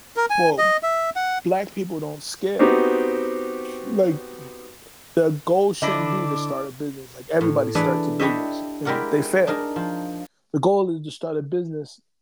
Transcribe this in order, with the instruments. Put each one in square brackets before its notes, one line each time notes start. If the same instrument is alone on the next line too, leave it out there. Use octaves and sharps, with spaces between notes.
[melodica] A#4
G#5
D#5
E5
F#5
[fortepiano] B3 C4 D#4 F#4 G4 C5
[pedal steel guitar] D3 [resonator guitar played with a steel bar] D4 E4 D#5 [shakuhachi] D6
[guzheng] A2
E3 D4 G#4 A4 B4 D5
D4 E4 G4 C#5 D#5 E5
G#3 E4 G4 A#4 D5 F#5
D4 D#4 G#4 A#4
F3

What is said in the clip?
well, black people don't scale. Like the goal shouldn't be to start a business. Like everybody starts a business and they fail. The goal is to start a business